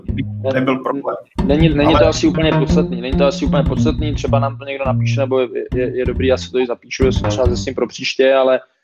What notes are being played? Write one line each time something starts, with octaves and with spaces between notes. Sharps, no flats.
G#2
G3
F3
D#3
C3
G#2
A#2
G#2
C3
F3
D#3
C#3
D#3
F3
F3
F3
D#3
C3
A#2
A#2
A#2
C3
A#2
A#2
C3
G2
F2
G2
G2
G#2
G2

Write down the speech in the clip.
no, nebyl problém. Není, není ale... to asi úplně podstatný, není to asi úplně podstatný, třeba nám to někdo napíše, nebo je, je, je dobrý, já si to i zapíšu, jestli třeba ze s tím pro příště, ale